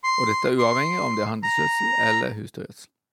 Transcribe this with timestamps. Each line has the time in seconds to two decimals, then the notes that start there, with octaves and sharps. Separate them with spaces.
0.04 C6
0.58 C6
1.43 A#5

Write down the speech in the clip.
Og dette er uavhengig om det er handelsgjødsel eller husdyrgjødsel.